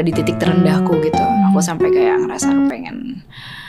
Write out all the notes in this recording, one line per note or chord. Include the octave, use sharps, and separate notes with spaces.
A2
F#3
A#4
G5
F#4
C#4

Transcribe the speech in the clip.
di titik terendahku gitu. Aku sampai kayak ngerasa kepengen